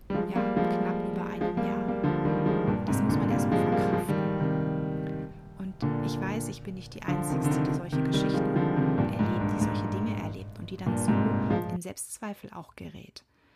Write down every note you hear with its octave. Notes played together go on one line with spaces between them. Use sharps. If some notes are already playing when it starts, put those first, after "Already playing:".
G3
F3 G#3
G3 A#3
F3 G#3
F3 G#3
G3 A#3
G3 A#3
D3 F3
D#3 G3
F3 G#3
G2 A#2
G#2 C3
A#2 D3
G3 A#3
F3 G#3
G3 A#3
F3 G#3
D#3 G3
C3 D#3
A#2 D3
D3 F3
C3 D#3
D3
C3 D#3
C3 D#3
D#3 G3
F3 G#3
D3 F3
C3 D#3
G2 A#2
G#2
G2
G#2
G2 A#2
G#2 C3
F3 G#3